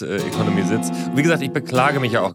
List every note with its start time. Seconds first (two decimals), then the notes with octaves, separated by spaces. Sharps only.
0.18 F3 F#3 G#3 C4 D4
0.32 E3 F3 A3 B3 C4 F4
1.75 A3 C4 F#4 G4 A4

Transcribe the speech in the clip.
äh, Economy Sitz. Und wie gesagt, ich beklage mich ja auch